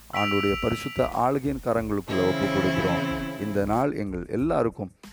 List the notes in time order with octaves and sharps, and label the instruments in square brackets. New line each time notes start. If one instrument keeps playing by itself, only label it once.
[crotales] E6 B6 D7 F7
[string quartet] C#3 E3 C4 C#4 E4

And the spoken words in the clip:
ஆண்டுடைய பரிசுத்த ஆளுகையின் கரங்களுக்குள்ளே ஒப்பு கொடுக்கிறோம். இந்த நாள் எங்கள் எல்லாருக்கும்